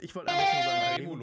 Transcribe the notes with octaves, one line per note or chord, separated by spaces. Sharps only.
F4
G4
F4